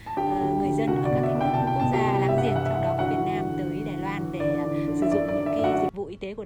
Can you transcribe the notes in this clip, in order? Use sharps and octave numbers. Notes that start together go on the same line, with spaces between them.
A5
D3 G4 G5
D2
D2
C2 F#4 F#5
D5
B2
E5
C2
G5
C2 A5
G5
B2 A5
G4 G5
C2
G2 E5
F#5
E5
E3 F#5
E5
E3 F#5
E5
D3 F#4 F#5
D3
D3
E3
E3
E3
D3 D5
D3
D3
E5
F#2 D5
D5
D3
E5
F#2 E5
F#4 F#5